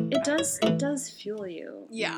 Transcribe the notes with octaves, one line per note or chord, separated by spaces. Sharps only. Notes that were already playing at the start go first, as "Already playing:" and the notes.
Already playing: A2 E3
E5
C#5
A2 E3 E5